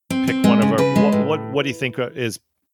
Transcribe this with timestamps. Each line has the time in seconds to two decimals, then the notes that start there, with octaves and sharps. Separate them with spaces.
0.10 C4
0.27 C4
0.44 G#3
0.62 C#3
0.78 C#3 B4
0.96 G#3
1.12 A2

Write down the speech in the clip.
pick one of our, what, what, what do you think is